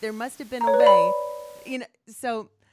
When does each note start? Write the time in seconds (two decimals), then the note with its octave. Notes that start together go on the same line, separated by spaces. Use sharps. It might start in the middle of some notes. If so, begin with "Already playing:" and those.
0.61 A#5
0.67 C#5
0.74 B4
0.80 D5
0.87 B5